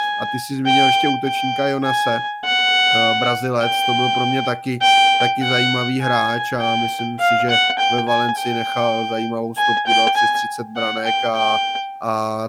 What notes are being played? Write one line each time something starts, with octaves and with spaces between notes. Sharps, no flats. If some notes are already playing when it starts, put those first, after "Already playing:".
Already playing: G#5
G5
G5
G#5
F#5
G5
G5
F#5
G#5
G5
F5
F#5
G5
G#5
G5
G#5
G5
G#5
F#5
G5
G5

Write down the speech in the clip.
A ty si zmínil ještě útočníka Jonase, Brazilec, to byl pro mě taky, taky zajímavý hráč a myslím si, že ve Valenci nechal zajímavou stopu, dal přes 30 branek a, a